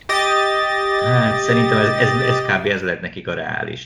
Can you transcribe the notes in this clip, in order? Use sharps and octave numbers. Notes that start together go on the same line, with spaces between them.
G4 D#5 A6